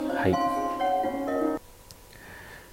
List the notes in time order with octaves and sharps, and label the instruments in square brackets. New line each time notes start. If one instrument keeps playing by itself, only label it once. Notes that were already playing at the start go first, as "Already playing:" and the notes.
Already playing: [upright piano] C4 C#4 D#4
[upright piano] F4 [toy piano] C5
[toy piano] F5 G#5 C6
G#4
C#5 F#5
[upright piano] C#4 [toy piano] F4
[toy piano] A#4 D#5
[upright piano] D#4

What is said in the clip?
はい、